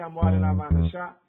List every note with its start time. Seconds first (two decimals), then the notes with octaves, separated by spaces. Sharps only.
0.22 F#2
0.71 E2